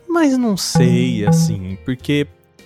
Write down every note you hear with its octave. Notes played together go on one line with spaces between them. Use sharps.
E3
F3
E3